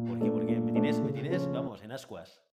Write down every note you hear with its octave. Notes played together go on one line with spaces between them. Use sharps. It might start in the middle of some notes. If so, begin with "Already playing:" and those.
Already playing: A#2
A3 D4 A4
A#2
A3 D4 A4
C#3
F3 C#4 F4